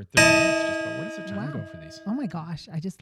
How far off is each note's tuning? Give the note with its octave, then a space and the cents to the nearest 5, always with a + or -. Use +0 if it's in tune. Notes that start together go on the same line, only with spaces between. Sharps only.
E4 -25 D#5 +5 A5 +0